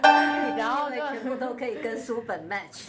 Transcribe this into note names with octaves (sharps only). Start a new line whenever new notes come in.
D4 G5 A5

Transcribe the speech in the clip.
然后就全部都可以跟书本 match。